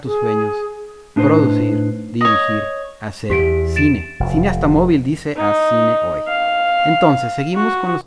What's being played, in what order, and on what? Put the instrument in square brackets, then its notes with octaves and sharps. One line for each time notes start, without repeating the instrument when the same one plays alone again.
[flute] G#4
[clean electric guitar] A2 D4 D#4 B4 C5
[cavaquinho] C#5 D#5
[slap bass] E2 [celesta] G4 B6 D7
[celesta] A6 D7 E7
[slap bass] F1
[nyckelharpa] D#4
F5
F#4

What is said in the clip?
tus sueños, producir, dirigir, hacer cine. Cine hasta móvil dice a cine hoy. Entonces, seguimos con los